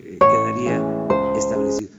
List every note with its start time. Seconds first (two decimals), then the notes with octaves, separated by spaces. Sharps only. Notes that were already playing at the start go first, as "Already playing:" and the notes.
0.21 A1 C#5
0.65 A2 E3 G#3 C#4
1.10 C#2 C5
1.55 C#3 G#3